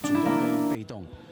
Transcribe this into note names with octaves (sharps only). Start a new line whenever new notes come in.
D4
E4
A#3